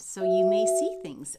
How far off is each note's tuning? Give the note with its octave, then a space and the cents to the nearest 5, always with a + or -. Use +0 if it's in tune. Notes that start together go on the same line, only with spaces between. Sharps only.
F#4 +15 E5 +10